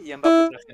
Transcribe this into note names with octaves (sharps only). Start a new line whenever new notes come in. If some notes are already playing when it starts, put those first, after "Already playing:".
E4